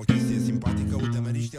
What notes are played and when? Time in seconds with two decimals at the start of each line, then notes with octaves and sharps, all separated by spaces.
0.09 B2 A3 A#3 C4
0.65 E2 G#2
1.03 A#2